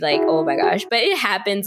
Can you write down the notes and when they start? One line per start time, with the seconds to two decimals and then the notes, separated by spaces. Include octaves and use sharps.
0.12 E4 F#4 G#4
0.62 F#4 G#4